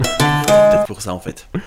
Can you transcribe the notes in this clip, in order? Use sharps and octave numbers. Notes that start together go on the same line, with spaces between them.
E5
D3
G#3